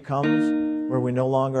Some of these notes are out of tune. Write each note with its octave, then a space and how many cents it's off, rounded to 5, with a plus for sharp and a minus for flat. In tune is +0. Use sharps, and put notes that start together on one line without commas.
A#3 +0 D#4 -20